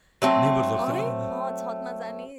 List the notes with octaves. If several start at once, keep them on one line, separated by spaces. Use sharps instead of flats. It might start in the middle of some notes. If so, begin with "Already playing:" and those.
F#3 A3 C4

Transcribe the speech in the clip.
है? छतमा जाने